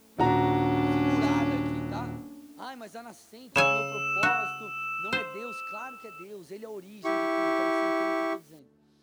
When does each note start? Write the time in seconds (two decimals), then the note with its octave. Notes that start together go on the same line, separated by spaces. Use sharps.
0.19 D#1 C#4 D4 F#4 A#5
3.56 C#3 C#5 G#5 E6 E7
4.23 F#4
5.13 C5
7.05 E4 G4 C#6